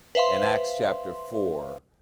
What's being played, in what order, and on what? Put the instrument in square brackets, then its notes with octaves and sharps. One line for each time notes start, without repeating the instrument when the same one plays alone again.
[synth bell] B4 C5 E5 F5 C6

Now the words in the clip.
in Acts chapter 4,